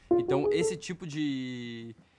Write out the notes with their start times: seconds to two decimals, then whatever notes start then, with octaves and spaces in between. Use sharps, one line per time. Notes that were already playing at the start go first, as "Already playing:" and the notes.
0.11 F4
0.28 F#4
0.44 G#4
0.61 A4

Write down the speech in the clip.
Então, esse tipo de